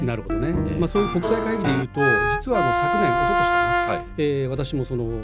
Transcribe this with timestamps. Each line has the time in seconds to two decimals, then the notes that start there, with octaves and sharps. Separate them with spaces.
0.30 E4
0.54 D2 G2 D#3
0.95 C2 A#2 D6
1.23 G#3 A3 E4
1.64 C2 F#3 C#4
1.97 G#4 G#5
2.51 F4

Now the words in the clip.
なるほどね、えー、まあ、そういう国際会議でいうと実はあの昨年一昨年かな、はい。えー、私もその